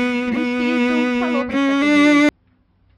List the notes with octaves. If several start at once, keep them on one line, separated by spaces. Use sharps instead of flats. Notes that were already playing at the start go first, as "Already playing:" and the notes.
Already playing: B3
B3
C#4
D4